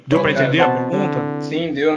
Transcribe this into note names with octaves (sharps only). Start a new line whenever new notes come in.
C3 E3 G3 C#5 B5
B2 C5 F#5 A5
D3